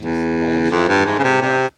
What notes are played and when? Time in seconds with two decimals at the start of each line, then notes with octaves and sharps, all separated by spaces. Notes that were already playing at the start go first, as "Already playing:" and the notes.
0.01 E2
0.71 F2
0.88 G2
1.05 G#2
1.19 C#3
1.23 C3
1.41 C3